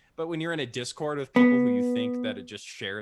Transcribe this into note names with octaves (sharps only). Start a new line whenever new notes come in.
B3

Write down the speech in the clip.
But when you're in a Discord with people who you think that it just share